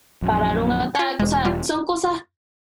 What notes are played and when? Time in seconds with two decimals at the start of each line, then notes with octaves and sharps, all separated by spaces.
0.22 A#1 F#2
0.95 F4 C#5
1.19 E1 G#3
1.45 G3 F4